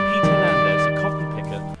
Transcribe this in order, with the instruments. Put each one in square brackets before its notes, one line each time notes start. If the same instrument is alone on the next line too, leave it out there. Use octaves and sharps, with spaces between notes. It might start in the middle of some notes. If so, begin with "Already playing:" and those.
Already playing: [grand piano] G3 [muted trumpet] D5
[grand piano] D#3